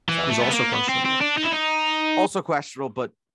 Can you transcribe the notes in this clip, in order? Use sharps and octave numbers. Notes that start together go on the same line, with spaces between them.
E3
A3
B3
A#3
B3
C4
C4
D4
D#4
E4
D#4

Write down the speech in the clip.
So Who's also questionable. also questionable, but